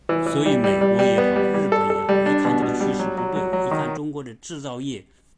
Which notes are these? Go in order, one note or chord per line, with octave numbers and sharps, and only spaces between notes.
E3
E3
G3
G3
G3
G3
B3
G3
G3
A4
A4
G3
D4
B2
B2
G3
F#3
F#3
F#3
F#3
D#3